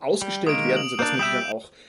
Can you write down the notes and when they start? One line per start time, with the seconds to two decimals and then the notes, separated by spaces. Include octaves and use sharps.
0.22 G3
0.47 D#3 G#3 A#3 D#6 D7
0.76 F#7
0.99 A#3 D4 G6
1.19 G3 G4 E5 D#6 G6 E7